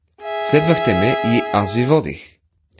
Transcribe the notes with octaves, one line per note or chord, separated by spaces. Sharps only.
G#4 E5